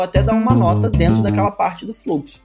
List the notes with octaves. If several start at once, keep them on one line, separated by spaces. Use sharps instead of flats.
C2
A3
A#2
G#2
C#2
A2
G#2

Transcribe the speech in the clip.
até dar uma nota dentro daquela parte do fluxo.